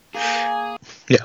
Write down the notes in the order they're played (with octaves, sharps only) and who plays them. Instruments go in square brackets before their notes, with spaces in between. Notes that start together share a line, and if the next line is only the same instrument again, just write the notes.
[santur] A#3 [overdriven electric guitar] G#4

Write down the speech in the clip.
Yeah.